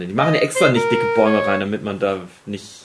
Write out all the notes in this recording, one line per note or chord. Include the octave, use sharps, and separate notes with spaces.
D#5
C5
A#4
C#5